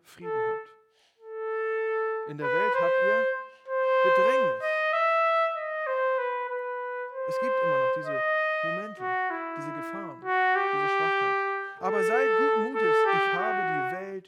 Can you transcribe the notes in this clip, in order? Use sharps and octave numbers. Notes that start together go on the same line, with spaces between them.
A4
A4
B4
C5
C5
D#5
E5
D#5
C5
B4
B4
C5
D#5
F#4
E4
F#4
G4
A4
A4
G4
F#4